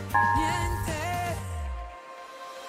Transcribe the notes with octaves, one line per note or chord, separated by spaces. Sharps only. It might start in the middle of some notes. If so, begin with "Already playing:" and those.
G#5 A#5 C6 G#6 A6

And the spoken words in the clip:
niente.